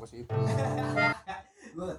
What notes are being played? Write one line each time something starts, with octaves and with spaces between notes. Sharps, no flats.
A2 C3 A3
G2
G#3 D#5 F5